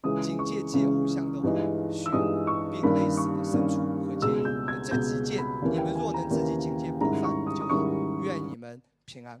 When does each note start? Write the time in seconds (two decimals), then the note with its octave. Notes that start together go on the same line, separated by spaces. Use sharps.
0.03 C#2 C#3 E3 G#3 C#4 D#6
0.39 C#6
0.73 C#2 C#3 E3 G#3 C#4
1.43 G2 E3 G#3 D#4
2.06 E6
2.12 G2 E3 G#3 D#4 D#6
2.47 C#6
2.82 G2 D#3 G3 A#3 C#4 B5
3.17 C#6
3.53 G2 D#3 G3 A#3 C#4
4.21 C#2 B2 G#3 E6
4.45 G6
4.68 G#6
4.91 C#2 B2 G#3 G6
5.38 B5
5.62 D#2 C#3 E3 A#3 C#4
5.78 G5
5.95 G#5
6.14 A#5
6.31 D#2 C#3 E3 A#3 C#4
7.00 G#2 D#3 G3 C#4 E4 A#5
7.24 C#6
7.47 D#6
7.61 D#6
7.70 G#2 D#3 G3 C#4 E4 C#6